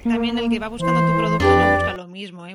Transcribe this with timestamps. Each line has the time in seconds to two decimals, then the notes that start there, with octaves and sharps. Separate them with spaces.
0.05 A#3
0.79 E3 C5
1.40 F2 D4 G4 B4 D5